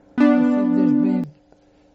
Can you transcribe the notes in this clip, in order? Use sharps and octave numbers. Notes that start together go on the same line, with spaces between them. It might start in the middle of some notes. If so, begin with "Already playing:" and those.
B3 D4